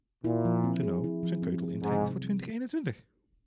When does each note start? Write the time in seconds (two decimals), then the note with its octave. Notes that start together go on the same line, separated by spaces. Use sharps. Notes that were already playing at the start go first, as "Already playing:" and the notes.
0.24 A#2 E4
0.45 F3
0.64 C4
0.83 G#4
1.04 E4
1.23 F3
1.42 C4
1.63 G#4
1.82 G#2 C4
2.01 C3
2.22 G3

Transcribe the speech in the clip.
Renault zijn keutel intrekt voor 2021.